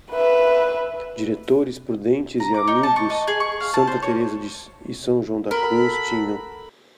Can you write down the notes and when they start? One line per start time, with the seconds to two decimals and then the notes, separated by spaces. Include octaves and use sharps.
0.11 B4 E5
2.40 A#5
2.54 D6
2.67 D#4
2.83 A5
2.96 C#6
3.10 D#5
3.28 G#4
3.40 C#6
3.60 F5
3.74 A5
3.87 C5
4.02 C#5
5.51 F#4 A4 A#4 B5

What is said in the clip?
Diretores prudentes e amigos Santa Teresa e São João da Cruz tinham,